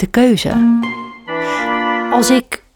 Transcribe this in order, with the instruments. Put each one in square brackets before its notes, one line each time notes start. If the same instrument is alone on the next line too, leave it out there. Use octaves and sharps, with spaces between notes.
[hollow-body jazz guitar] A#3
C6
[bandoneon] E3 [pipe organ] D4 B5
[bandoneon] A#3 F4
[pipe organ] B4